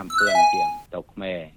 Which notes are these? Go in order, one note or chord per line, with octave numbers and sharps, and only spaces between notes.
E6
F#6
E5
G#5